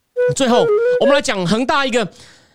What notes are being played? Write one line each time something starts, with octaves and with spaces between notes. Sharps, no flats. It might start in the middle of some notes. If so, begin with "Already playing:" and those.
B4
B4
A#4
G#4
A#4
B4
C#5